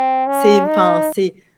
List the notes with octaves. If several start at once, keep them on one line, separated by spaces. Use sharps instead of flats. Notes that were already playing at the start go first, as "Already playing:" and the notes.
Already playing: C4
C#4
D#4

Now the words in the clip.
c'est enfin, c'est